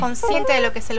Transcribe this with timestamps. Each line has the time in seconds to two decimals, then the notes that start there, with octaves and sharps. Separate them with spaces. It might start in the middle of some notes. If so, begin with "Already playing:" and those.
0.23 A#4
0.28 G#4
0.34 E4
0.39 G#4
0.44 C5